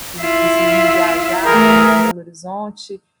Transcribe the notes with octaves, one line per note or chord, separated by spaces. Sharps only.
E4 F4
E3 A3 G#4 A#4